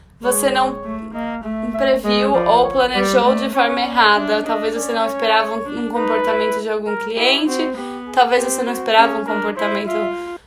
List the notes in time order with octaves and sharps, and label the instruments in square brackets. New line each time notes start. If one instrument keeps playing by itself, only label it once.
[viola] G#3 [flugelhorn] C#5
[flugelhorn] C#5
[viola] A3
[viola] A#3 [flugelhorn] D#5
[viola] A3 [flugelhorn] E5
[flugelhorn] E5
[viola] G#3 [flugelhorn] D#5
[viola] F3 [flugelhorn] D5
[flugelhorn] C#5
[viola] G3 [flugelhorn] D5
[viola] A3 [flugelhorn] D5
[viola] C#4 [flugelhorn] C#5
[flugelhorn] D5
[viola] D4 [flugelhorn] E5
[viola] D4 [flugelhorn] D#5
[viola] C#4 [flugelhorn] D5
[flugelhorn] C#5
[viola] D4
[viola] D#4 [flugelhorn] B4
[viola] E4
[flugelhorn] A#4
[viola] E4 [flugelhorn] G4
[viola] C4 [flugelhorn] F#4
[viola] B3 [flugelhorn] G4
[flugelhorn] G#4
[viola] C4 [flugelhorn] G4
[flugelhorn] F#4
[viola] C#4 [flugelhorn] G#4
[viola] D4 [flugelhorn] A#4
[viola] E4 [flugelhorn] C5
[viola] F4 [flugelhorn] E5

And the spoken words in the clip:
você não previu ou planejou de forma errada. Talvez você não esperava um, um, comportamento de algum cliente, talvez você não esperava um comportamento,